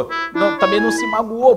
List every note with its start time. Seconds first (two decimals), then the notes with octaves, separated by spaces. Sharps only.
0.10 E4
0.35 D4 E4
0.58 C#5
0.77 G#5
0.98 B5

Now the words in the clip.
não, também não se magoou,